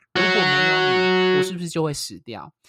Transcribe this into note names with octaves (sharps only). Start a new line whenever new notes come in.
F#4 C#5